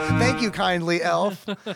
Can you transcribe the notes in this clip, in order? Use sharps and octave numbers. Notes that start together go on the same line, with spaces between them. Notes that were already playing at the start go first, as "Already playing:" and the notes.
Already playing: D#3
A1 A2 F3 C4